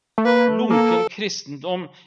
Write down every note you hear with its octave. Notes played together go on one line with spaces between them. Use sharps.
A3
A#3 B4
A3
A#3 A4